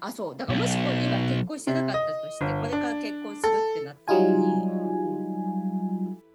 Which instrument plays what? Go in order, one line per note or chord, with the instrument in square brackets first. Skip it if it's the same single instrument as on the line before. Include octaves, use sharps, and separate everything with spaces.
[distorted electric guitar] B1
[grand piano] C3
D#5
G1
D4
A4
[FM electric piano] F#3 G3 D#4 F4 G#5